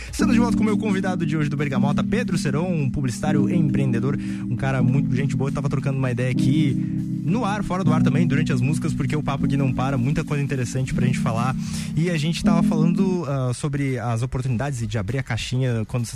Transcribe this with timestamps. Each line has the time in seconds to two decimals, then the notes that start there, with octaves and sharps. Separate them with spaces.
0.19 A#2 G3 A#3 D4
1.73 B2 G3 A#3
3.26 A#2 G3 C4 D#4
4.79 C3 E3 A3 C4
6.32 C3 E3 G3 C4 D#4
7.85 B2 F#3 B3
9.38 F3 A#3 C#4
10.91 D#3 F#3 A3
12.44 E3 G#3 B3